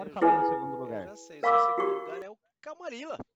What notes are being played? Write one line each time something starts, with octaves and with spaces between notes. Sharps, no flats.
E4 G#4 B4 G#5
A#4 F5 B5 C#6 D6 E6
F#4 G4 C#6